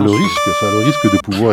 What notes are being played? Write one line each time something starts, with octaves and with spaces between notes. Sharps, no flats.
C6
C#6
D5 D6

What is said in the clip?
le risque, ça a le risque de pouvoir